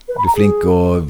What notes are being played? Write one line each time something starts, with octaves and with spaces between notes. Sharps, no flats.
B4
B5
A#5
G#4